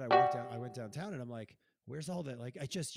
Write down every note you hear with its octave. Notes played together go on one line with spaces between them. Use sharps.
G3 F#4